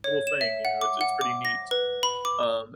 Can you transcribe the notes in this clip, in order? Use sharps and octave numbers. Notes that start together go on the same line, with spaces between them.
C#5
E7
E5
F#5
D6
F#5
D6
A#6
B4
B5
D6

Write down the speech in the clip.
little thing. You know, it's it's pretty neat, um,